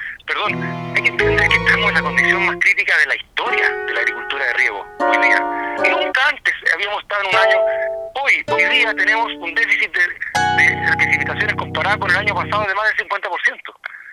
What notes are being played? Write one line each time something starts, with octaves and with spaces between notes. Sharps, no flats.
B2 E3 F4
A1 E4 G#4 A#4 B4
F3 C#6
F4
F#4 G#4
D4 F4 A#4 C#5
D4 F#4 G4 C#5
G4 A4 E5
D4 A4
F#2 B2 D#3 F#4 F#5 G#5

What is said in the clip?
perdón, hay que entender que estamos en la condición más crítica de la historia de la agricultura de riego hoy día. Nunca antes habíamos estado en un año, hoy, hoy día tenemos un déficit de, precipitaciones comparado con el año pasado de más del 50%